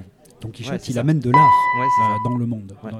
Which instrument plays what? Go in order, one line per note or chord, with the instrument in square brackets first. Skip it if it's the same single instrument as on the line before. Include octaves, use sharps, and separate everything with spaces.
[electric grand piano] B5